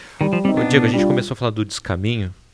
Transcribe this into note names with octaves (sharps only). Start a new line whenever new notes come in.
D#3 G3
F3
G3 C4 D#4
B3 D4
B2
G3 D4 F4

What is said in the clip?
Ô, Diego, a gente começou a falar do descaminho.